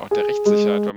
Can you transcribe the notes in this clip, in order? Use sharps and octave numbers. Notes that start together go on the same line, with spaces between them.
G#4
G#3